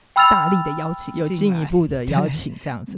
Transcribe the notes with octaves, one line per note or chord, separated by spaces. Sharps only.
G5 B5 E6 F6 A6 F7